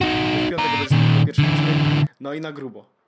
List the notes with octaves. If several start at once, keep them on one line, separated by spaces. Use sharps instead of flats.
D#4 F#4
D5 A#5
A#2 D#3
D3 E3